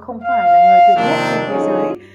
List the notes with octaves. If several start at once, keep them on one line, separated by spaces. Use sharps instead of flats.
F5
C3 D#3 F3 A#3 C4 D4
D3 F3 C#4 D#4 G#4